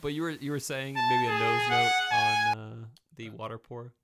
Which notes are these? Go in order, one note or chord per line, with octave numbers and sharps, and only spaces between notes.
A5
G#4
F#5
G#5